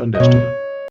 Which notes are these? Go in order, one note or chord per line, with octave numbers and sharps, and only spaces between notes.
D#5
B2 C#5